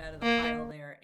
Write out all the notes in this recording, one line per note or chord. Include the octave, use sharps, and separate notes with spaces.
A#3